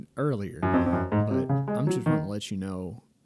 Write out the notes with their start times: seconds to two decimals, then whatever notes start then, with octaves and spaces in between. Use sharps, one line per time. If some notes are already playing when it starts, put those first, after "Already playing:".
0.63 F#2
0.74 F2
0.86 F2
0.93 F#2
1.12 G#2
1.31 C3
1.49 C#3
1.68 G#3
1.87 F#3
2.06 D#3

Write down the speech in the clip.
earlier, but I'm just wanting to let you know